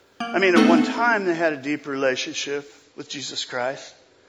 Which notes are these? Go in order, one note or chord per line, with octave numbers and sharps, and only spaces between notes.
A#3
A3 B3 C4 D4 D#4 A4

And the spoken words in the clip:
I mean, at one time they had a deep relationship with Jesus Christ.